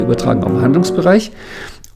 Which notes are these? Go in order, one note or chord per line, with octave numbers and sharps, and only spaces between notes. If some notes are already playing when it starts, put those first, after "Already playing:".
Already playing: F3 F#3 A#3
A#2 F4
C3
C#3
C3 D#3 F#3
D#3
A#2 C#3
F#4
A#2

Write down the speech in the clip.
übertragen auf den Handlungsbereich.